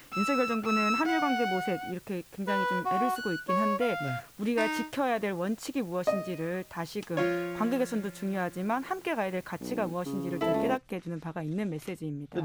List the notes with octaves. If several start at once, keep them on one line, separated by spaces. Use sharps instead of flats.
E6
E6
F#5
B4
F#4
F#6
C#5
F5
D#4
D#5
F3 F4 C#5
B1
C#3
C2 E4 A4
C#2 A3